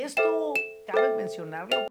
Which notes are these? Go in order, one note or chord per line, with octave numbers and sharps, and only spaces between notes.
A4 C5 E5 G5 E7
E7
A4 C5 E5 G5
A4 C5 E5 G5 F7